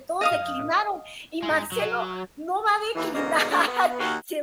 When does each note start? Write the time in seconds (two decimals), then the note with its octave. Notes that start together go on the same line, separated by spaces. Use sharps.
0.21 D#5 F5 D#6
1.43 G#3
1.72 F#3
2.95 D#2 E3
3.15 E2 G#2 B2 D3 A#3 D#5
3.51 A3 A#3 C4 D4
3.68 B3
4.00 D#2 F#4 F5